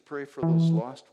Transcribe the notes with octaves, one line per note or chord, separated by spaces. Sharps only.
E3